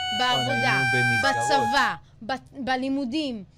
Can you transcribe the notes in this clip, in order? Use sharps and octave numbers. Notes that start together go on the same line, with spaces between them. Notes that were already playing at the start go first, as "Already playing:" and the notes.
Already playing: F#5
G5
D#5 G#5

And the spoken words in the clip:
בעבודה, בצבא, ב, בלימודים.